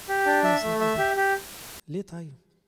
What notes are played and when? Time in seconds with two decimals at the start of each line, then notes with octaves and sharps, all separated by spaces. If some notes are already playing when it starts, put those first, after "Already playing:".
0.09 G4
0.26 D4
0.44 E5
0.63 A3
0.81 E5
0.98 G4
1.17 G4